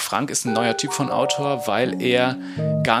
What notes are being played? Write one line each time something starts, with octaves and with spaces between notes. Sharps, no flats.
G4 G#4 A#4 G5 F#6
F#5 A#5 C#6 D6
C5 D5 F#5 A#5
F#3 C#4
A2 D#3 A3 A#4 D#5